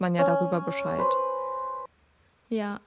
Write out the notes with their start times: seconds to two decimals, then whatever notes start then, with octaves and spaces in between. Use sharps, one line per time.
0.19 C#4
0.98 B4 C5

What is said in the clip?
man ja darüber Bescheid. Ja,